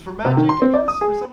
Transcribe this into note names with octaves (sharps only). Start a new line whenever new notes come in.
C3
D#3
C6
C4
D5
D#6
G#4